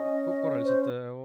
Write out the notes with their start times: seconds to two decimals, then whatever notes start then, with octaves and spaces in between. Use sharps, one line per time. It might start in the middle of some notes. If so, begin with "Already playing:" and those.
Already playing: C#4 D#5
0.64 C5